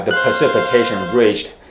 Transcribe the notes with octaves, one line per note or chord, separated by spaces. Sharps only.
C5 F5 F#6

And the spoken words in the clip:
the precipitation reached